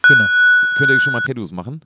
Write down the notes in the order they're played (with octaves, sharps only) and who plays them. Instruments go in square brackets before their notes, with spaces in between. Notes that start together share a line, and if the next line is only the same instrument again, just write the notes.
[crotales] F#6